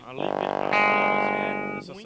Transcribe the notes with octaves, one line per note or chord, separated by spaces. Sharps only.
G1
G#3